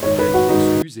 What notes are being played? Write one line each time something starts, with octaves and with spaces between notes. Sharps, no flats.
G#2 D#3 C#5
B4
F#4
G#2 D#3 D#4